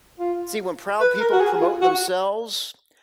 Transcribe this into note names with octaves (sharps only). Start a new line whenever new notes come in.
F4
B4
A#4
F#4
G#4
F4
F#4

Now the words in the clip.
See, when proud people promote themselves